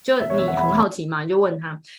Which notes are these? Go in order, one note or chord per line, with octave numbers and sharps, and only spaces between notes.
E1 E5
C#5
E2 E5
F#5
E2 B5